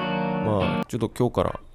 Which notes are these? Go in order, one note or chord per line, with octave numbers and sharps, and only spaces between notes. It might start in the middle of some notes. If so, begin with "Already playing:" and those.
Already playing: D#3 F#3 A#3 D4 F#4
D#3 F#3 A#3 D4